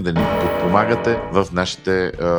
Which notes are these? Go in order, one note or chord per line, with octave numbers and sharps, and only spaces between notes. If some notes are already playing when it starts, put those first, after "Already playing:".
F1 A#1